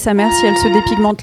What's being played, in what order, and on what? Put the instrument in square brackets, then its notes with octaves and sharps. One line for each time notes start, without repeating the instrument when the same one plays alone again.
[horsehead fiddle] F4 A#5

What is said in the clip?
sa mère si elle se dépigmente